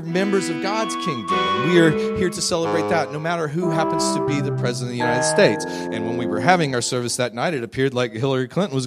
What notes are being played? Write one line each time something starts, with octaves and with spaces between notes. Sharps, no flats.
B3 E4
C#6
G3 F#4 B4 C#6
G#3 A4
G#2
G3 E4 G4
C3
D#3 A5 G#6
F2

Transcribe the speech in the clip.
members of God's kingdom. And we are here to celebrate that, no matter who happens to be the President of the United States. And when we were having our service that night, it appeared like Hillary Clinton was